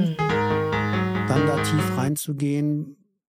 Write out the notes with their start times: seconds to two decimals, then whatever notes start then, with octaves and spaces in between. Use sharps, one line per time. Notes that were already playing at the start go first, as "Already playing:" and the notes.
0.19 G#4
0.29 G#2 A#4
0.50 D#3
0.72 G#2
0.93 F#3
1.15 G#2
1.36 D#3
1.57 G#2
1.78 F#3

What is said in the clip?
Mhm. Dann da tief reinzugehen